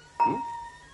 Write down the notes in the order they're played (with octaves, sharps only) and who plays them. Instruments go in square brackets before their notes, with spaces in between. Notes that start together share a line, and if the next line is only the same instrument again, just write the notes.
[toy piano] A#5